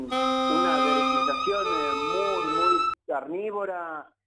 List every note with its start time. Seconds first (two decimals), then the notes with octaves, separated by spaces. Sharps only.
0.12 C4 D#6
1.65 A4
2.48 E6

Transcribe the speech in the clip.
una derechización eh, muy, muy carnívora.